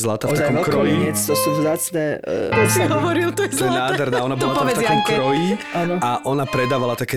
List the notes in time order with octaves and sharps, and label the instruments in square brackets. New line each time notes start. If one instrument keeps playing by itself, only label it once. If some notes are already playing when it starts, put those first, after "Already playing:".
[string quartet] F5
G#2
C5
[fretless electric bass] A2 [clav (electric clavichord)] F3 B4 C5 [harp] A5
[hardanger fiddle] F4
G#5
G#4
D4
D#5 C6